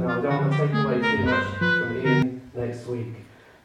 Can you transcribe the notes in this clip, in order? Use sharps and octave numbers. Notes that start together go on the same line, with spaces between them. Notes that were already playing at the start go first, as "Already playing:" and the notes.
Already playing: F3
F4
D3 F#4
G4
A3 G#4
A#4
G2
B4
C5
F3 B4
D3 A#4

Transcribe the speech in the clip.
Now, I don't want to take away too much from Ian next week,